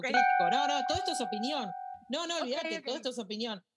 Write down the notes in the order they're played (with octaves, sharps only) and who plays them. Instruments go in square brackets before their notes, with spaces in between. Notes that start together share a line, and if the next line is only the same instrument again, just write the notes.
[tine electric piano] F#5 G5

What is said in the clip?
crítico. No, no, todo esto es opinión. No, no, olvídate, todo esto es opinión.